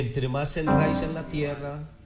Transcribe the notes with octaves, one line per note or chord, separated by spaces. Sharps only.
F2 D3 G3 C4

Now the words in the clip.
entre más se enraiza en la tierra,